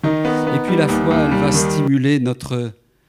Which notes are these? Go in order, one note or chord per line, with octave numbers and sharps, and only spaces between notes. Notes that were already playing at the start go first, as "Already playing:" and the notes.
D#3 D#4
B3
B3
G3
D#2
D#2
G3
D#3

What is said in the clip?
Et puis la foi, elle va stimuler notre,